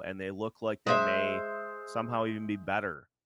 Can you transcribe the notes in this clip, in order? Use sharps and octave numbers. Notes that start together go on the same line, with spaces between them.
G#3 C5 E5